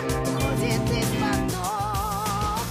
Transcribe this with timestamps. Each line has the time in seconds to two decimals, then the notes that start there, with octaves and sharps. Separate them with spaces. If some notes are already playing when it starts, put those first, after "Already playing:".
Already playing: C3 C4 E4 G4 A#4 D#5
0.37 G3 A#3 D#4 F#4 A4
1.12 C3 G3 B3 D#4 F#4